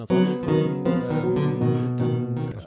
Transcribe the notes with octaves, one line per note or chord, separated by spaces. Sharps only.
F#3 B3
F3
D#3 F#3
F3 B3
D#3
F#3
D3
B2 D#3
B2 D#3
D#3